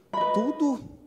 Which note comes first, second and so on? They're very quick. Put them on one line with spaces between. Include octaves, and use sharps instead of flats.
B5 D#5 B4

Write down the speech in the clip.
tudo?